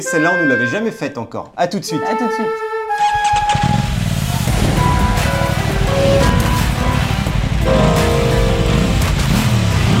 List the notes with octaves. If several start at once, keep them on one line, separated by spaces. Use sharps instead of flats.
C5
A4
G#5
E4 B4 E5 F5
C#4 E4 B4
G4
C#5
D#3 A3 A#3 B4
B3 C5 E5
G#3 A#3 C4 E4 C5